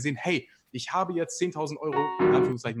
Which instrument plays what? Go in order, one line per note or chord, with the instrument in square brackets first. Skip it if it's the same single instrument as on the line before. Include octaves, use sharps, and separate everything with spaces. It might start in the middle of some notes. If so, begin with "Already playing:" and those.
[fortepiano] F#4 A#5
[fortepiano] F2 D#3 G3 [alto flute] F#4